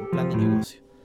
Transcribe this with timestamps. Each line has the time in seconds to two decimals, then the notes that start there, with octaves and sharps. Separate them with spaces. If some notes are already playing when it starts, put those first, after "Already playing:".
Already playing: G4 A4
0.13 F3
0.34 A2